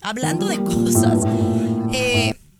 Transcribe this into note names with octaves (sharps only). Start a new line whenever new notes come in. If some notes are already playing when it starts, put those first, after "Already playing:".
D#3
F3
G3
A#3
G3
F3
A#2
A2
G2
A2
A#2
A2
A2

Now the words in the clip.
Hablando de cosas, eh,